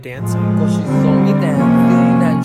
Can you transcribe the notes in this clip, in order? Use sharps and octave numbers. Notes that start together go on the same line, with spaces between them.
A2 F3 G#3
D3 G3 C4
C3 F3 A#3 C#4